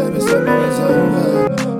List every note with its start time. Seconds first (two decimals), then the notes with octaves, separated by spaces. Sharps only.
0.17 G#4
0.26 A#4
0.36 B4
0.46 B3 D5
0.88 D3 B4
1.32 G#4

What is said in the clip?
summer is over.